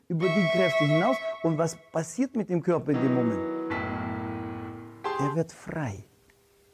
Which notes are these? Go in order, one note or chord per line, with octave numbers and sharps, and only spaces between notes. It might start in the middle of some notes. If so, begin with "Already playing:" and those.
E5 C#6
D#3 E3 F#3 B3 D#4
F#1 B1 A2 A5 B6
G4 G#4 A5 C6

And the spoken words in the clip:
über die Kräfte hinaus. Und was passiert mit dem Körper in dem Moment? Er wird frei.